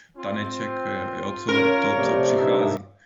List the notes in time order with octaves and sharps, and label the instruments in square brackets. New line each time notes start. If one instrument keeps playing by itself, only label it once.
[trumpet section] C4 [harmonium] F4
[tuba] C#4 [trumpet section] F4 C#5 A#5 [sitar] A#4
[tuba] C3 [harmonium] F3 A3 D5
[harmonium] G2 E5 [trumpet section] D#4 A4 D#5